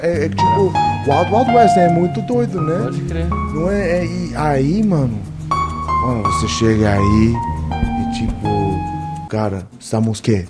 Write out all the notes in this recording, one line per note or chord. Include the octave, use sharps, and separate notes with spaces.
G2
D#3 A#5
A#3
G#5
G2
A#3 G5
D#3
F5
G2
C#3
C#3
C#3
C#3 D#6
F3
D#2
G#3 C#6
A#1
A#2
A#2
A#1
G#3
D#3
F1
D#3
D#2 C#6
D#2
C6
F1
D#2 C#6
D#2
D#2
D#2 C6
F1
A#5
D#2
A#3 G5
F1
F1
D#3 G#5
F2
D#3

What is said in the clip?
É, é tipo Wild Wild West, né? É muito doido, né? Pode crer. Não é, é- e aí, mano. Mano, você chega aí e tipo, cara, estamos o quê?